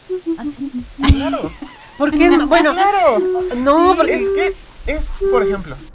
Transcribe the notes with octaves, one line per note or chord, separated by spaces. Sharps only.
F#4
E4
D4
C#4
B3
C#4
D4
F#4
E4
F#4
G4
G4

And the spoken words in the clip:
¿Ah, sí? Claro, Porque bueno, claro. no, porque Es que es, por ejemplo,